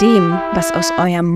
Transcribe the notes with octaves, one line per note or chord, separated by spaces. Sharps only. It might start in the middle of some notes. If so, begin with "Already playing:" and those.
Already playing: G4
E4